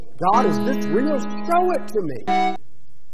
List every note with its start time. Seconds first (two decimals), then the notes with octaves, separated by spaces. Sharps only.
0.33 G#3 E4
2.27 G3 E4 F#5